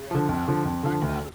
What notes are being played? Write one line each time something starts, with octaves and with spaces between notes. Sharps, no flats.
D3 F3
F2
D3 F3
F2
D3 F3
D2